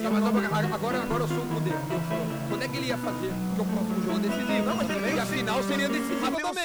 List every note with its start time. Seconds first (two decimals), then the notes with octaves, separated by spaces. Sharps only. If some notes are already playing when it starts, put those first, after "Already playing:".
Already playing: A3
0.11 G#3 A4
0.30 G#3
0.37 G4
0.51 D#3
0.64 F#4
0.71 G2
0.91 B3 F4
1.11 D#3 F4
1.30 B3 F4
1.50 D#3 E4
1.69 C#3 D#4
1.89 E2 E4
2.10 A3 E4
2.30 C#3 E4
2.50 B3 E4
2.69 B2
2.76 E4
2.90 B3
3.03 D#4
3.10 B2
3.30 F#3
3.50 G#2
3.69 A3
3.90 F#3
4.09 G#3 E4
4.29 B3 E4
4.49 G#3 D#4
4.69 A2
4.89 G3
5.09 B2
5.29 G3
5.49 G3
5.69 C#4
5.90 A#3
6.09 C#4